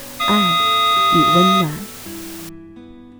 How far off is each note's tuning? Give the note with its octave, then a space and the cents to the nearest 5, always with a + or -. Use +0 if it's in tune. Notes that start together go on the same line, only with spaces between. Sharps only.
F5 -40 D#6 +0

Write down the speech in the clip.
爱与温暖。